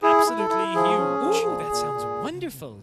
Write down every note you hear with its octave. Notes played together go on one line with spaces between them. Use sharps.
E4 G#4
E4
A4
E4
F3 G#4
C#4
F3
A#2
A#2
A#2